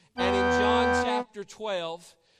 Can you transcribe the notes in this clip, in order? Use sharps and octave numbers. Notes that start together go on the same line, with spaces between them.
E2 B3 G5 G6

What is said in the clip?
and in John chapter 12,